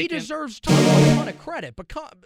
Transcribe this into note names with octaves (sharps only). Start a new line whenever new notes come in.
D3 F#3 A#3 D#4